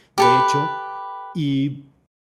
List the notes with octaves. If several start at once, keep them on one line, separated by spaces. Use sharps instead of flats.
G4 A4 B4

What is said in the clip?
de hecho. Y